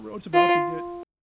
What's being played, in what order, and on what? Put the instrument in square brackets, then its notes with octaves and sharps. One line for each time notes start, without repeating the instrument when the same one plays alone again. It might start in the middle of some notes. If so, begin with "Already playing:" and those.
[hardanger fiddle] F4